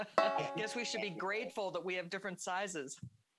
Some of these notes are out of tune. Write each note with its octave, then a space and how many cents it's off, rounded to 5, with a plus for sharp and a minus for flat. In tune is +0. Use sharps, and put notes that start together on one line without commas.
C#4 +0 F#4 +30 E5 +0